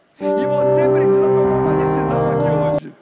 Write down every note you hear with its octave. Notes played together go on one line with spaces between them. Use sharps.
G3 D4
C3
C3
C3 C4
G3
C3
C2
D#3
D#3
C2 A#3
C2
D4
D#3